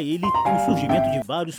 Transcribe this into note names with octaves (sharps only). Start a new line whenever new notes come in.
C6
A#5
G3 F5 G#5
G#1
G#1 E5 G5